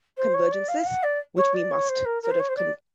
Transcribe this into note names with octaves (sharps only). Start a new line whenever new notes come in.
C5
C#5
D5
F5
F#5
D5
C#5
D5
C#5
C5
A#4
A#4
C5
C#5
C5
D5